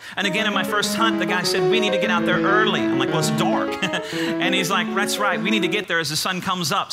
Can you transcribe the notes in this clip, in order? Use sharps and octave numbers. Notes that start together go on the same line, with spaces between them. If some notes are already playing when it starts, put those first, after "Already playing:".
D#4
G#3
C#4
A4
G#3
E4
G#3
G#4
F#3
F#4
D#4
C5
A3
E3
E3
F#4
A3
E4
F#3
D#3
A3
E4
C#4
G#4
D#4
A4
E3
E4
C4
A4
A3
F#4
C#4
C5
A3
E4
F#3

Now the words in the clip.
And again, in my first hunt, the guy said, We need to get out there early. I'm like, Well, it's dark. and he's like, That's right. We need to get there as the sun comes up.